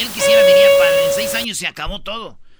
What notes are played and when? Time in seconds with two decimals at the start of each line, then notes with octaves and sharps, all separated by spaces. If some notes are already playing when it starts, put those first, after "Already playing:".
0.19 C#5